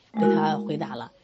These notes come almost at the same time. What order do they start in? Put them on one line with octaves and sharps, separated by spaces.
A3 G#3 A#4 F#4 E4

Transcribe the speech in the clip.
给他回答了。